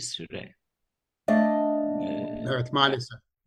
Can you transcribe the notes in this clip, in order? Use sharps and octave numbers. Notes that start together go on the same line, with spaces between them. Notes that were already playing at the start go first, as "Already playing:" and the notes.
A3 D4 D5 D#5 F5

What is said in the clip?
süre. Evet maalesef.